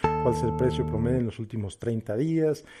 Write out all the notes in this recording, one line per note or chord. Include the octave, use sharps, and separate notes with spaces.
D#2 A4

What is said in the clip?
cuál es el precio promedio en los últimos 30 días,